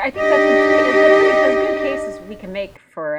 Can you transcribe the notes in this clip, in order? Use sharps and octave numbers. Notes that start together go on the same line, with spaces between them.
D4 D#4 G4 D#5